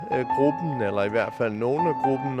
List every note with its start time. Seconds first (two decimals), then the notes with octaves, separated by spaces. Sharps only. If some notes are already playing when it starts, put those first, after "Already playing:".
Already playing: G#5
0.12 G#5
0.30 A5
1.79 A5
2.04 G5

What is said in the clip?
øh, gruppen, eller i hvert fald nogle af gruppen,